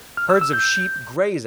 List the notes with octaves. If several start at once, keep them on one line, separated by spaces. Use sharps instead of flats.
F6
E6
E6
G6